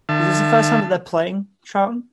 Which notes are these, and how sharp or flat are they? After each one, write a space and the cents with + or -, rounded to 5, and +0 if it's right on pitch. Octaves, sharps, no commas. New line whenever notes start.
D#3 -45 E5 +40 A5 +0